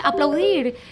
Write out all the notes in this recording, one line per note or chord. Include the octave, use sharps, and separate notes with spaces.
F5
G4
D#5
D5
C5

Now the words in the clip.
aplaudir